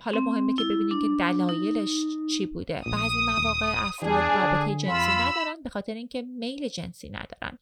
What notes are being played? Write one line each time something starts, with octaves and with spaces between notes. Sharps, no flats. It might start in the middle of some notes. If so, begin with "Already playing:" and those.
C4
E4
D4
D#4
A#1 D#6
D#1
E2 D4 G#4
D3
F2 F4 B5 E6